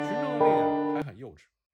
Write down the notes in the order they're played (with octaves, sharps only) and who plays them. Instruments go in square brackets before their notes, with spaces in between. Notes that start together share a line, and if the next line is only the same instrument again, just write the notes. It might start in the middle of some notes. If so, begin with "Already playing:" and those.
Already playing: [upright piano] D3 D4
[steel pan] A#4 D#5 G5 B5